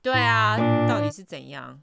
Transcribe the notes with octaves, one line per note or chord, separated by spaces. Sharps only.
A2 C6
A#2 D4